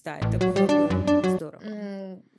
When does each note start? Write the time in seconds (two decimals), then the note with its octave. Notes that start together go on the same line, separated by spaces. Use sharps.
0.22 A1
0.41 F#3
0.56 G3
0.69 D4
0.90 F#2
1.07 D4
1.24 F#3